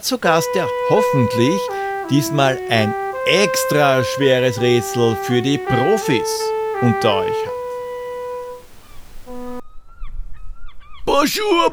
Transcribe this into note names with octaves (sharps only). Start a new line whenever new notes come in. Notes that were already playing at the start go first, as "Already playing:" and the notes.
B4
B4
B4
G4
E4
F#4
G4
C5
B4
G4
F#4
G4
A4
A4
G4
A4
B4
B3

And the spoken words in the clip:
zu Gast, der hoffentlich diesmal ein extra schweres Rätsel für die Profis unter euch hat. Bonjour,